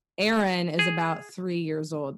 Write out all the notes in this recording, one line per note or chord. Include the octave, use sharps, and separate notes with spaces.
G#4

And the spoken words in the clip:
Aaron is about three years old.